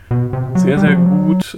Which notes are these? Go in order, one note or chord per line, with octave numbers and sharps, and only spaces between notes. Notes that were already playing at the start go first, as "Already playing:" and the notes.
B2
C3
F#3
G3
F#3
F3
F#3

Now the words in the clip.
sehr, sehr gut.